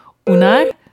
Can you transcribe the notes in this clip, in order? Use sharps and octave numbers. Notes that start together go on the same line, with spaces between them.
A#4 C5